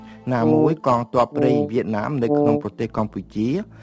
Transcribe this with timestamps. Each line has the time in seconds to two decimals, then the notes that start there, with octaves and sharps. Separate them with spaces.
0.41 D#3
1.34 D3
2.27 D3